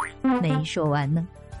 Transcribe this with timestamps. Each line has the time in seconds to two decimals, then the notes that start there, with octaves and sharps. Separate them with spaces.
0.24 C4
0.32 B3
0.50 C4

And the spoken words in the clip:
没说完呢。